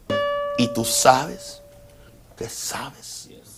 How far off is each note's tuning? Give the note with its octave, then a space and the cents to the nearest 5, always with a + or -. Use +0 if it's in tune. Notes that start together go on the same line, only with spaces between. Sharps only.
D5 -35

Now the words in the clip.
Y tú sabes que sabes,